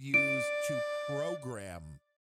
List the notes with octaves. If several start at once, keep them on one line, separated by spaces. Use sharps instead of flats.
D5 D7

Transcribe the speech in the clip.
use to program